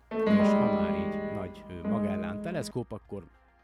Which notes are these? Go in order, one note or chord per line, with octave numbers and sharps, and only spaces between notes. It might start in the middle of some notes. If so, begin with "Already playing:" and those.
A3
G#3
G3
G3
G#3